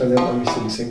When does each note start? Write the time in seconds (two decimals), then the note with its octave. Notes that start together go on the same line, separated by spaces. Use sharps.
0.17 F3
0.47 E3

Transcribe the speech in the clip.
Da lernt man mich so ein bisschen